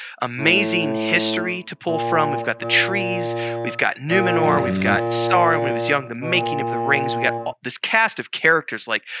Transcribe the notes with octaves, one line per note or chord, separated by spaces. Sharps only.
A2
A#2
A#2
A#2
A#2
B2
A#2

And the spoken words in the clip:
amazing history to pull from. We've got the trees, we've got Numenor, mm-hmm. we've got Sauron when he was young, the making of the rings. We got all, this cast of characters like